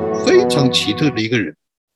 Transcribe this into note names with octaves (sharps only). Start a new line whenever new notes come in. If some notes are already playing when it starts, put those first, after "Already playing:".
Already playing: F#2 A2 E3 B3 F#4
B2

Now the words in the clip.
非常奇特的一个人。